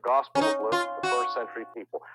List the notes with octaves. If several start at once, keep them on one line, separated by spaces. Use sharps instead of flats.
C#4
D#4
F4
F#4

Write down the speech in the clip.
Gospel of Luke to first century people.